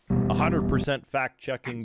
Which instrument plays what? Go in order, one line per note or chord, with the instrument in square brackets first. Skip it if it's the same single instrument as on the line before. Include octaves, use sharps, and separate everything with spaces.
[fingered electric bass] E1 E2 B2 G3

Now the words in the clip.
100% fact checking.